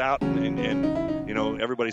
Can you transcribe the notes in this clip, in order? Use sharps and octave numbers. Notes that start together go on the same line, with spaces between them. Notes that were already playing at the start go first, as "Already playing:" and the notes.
E2 C#3 F#3 C#4
C#4
B3
C#4
D#4
E4
D#4
C#4